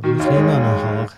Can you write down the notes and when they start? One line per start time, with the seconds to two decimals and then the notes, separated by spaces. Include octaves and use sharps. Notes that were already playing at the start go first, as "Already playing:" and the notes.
0.04 D#3 F#4
0.20 D#2
0.26 C#5
0.37 G#3